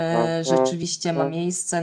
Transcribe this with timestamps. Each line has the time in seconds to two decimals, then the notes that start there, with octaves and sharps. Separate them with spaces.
0.13 A#2
0.47 C3
1.15 C#3